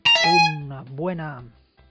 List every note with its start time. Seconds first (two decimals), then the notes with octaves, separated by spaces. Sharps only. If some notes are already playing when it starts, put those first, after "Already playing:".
0.07 A#5
0.16 E5
0.24 G#5